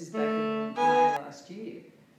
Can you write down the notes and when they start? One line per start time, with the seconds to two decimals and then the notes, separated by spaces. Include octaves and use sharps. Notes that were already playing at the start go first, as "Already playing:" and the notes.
0.14 A3
0.77 B3 G#5